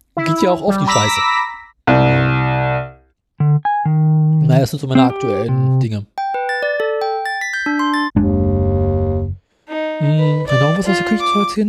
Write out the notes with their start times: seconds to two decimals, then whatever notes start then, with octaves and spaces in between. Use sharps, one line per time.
0.17 E4
0.68 G3
0.87 A#5 B5 D6 E6 A#6 B6
1.87 C2
3.40 D3
3.65 G#5
3.85 D#3
4.95 C4
5.10 G4
5.49 C3
6.18 G5
6.34 B4
6.49 A6
6.63 D5
6.80 A4
7.02 G5
7.26 A6
7.41 B6
7.53 G6
7.66 D4
7.79 C6
7.94 A6
8.16 F#1 D#2 G#3 D4
9.69 D#4
10.18 B4
10.47 D5
10.86 F4
11.20 D6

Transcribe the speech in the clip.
Geht ja auch auf die Scheiße. Aha. Naja, das sind so meine aktuellen Dinge. Hm, noch irgendwas aus der Küche zu erzählen?